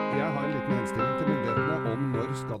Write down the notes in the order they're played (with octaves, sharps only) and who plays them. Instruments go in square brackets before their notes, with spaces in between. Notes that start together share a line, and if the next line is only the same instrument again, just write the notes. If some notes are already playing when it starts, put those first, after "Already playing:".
Already playing: [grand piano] D#3 G#3 C4 B5 D#6
G#3
C4
G3
C4 E6
G3
E6
C3 F6
C3
C3